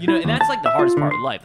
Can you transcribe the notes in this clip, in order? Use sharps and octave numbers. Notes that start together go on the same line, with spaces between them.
E4
D#2
A5
E5
F4
D3
C6